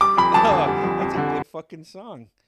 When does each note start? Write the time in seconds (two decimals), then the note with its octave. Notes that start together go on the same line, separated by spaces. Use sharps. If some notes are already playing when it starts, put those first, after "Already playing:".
0.01 G3 D6
0.17 F2 B5
0.34 F2 A5
0.51 D3
0.68 G3
0.84 F2
1.01 F2
1.17 D3